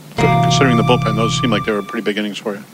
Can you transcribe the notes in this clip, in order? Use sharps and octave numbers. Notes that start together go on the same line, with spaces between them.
D1 B1 C3 E3 F#3 A#3 D6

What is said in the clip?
Considering the bullpen, those seemed like they were pretty big innings for you.